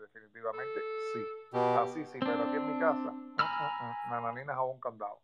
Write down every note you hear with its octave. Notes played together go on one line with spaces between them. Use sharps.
A4
B2 G4
C4 D4
G#5 A#5 B5 E6 F6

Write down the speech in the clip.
Definitivamente sí. Así sí, pero aquí en mi casa, mm, mm, mm, nananina jabón candado.